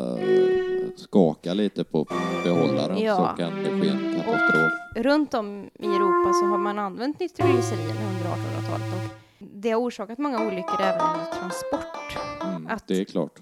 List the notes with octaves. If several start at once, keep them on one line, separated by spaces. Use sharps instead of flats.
F#4
F2 F3 G3 B3 D#5 C#6 D6 A#6
F#1 B2 C#4 G4 C5
G3
E4
F5
F4
A2 F4 F#4
E4
G#4
E5
D#4
E4
F4
C5
E4
D4
D4
E4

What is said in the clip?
eh, skakar lite på behållaren Ja. så kan det ske en katastrof. runt om i Europa så har man använt nitroglycerin under 1800-talet och det har orsakat många olyckor även under transport. Mm, att- det är klart.